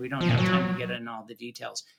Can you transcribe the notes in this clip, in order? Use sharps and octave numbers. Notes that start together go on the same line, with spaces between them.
F3
A#2
F#3